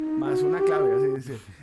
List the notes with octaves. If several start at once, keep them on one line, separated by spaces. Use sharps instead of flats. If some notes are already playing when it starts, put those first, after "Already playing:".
Already playing: D#4
F#4
G4